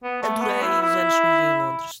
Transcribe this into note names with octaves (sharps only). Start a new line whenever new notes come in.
B3
A3
B3
E4
E4